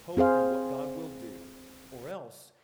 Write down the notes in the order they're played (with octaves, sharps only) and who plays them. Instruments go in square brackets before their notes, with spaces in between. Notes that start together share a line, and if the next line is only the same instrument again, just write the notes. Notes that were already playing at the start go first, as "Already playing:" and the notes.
[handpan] C4 G#4 C5 F5